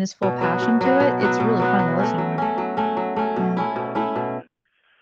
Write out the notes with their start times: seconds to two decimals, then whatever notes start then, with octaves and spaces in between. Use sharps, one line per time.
0.23 B2
0.41 F#3 B3 F#4
0.62 B2
0.81 F#3 B3 F#4
1.00 B2
1.21 F#3 B3 F#4
1.40 B2
1.60 F#3 B3 F#4
1.79 F#3
1.99 A3 C#4
2.18 F#3
2.38 A3 C#4
2.58 F#3
2.77 A3 C#4
2.97 F#3
3.16 A3 C#4
3.36 B2
3.57 A3 C#4 E4
3.76 B2
3.95 A3 C#4 E4
4.16 B2